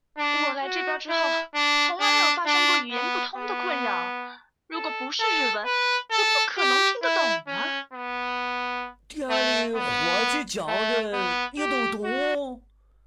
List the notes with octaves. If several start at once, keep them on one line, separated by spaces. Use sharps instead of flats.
D4
F#4
E4
D4
D4
D4
B3
B3
A4
A4
B4
A4
G4
E4
C#4
B3
A3
B3
A3
B3
G4
F#4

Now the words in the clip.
我来这边之后，从来没有发生过语言不通的困扰。如果不是日文，我不可能听得懂啊。店里伙计讲的，你都懂？